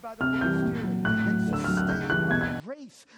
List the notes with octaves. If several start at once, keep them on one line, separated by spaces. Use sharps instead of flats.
C3 F6
E3 G3 G6
A#2
F#3
A2 F#6
F#3
D3
E6
F#3 F6
F#6
C#3 G6
E3 G3 F#6
B2 G#6
G#6